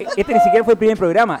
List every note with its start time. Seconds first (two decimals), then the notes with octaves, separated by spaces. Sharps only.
0.32 F5